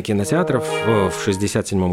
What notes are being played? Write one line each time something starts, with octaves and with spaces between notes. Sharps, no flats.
D#3
G#4 A#4